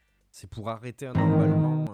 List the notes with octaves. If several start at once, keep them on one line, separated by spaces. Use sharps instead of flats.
G#2 D#3 E3 C4 A#5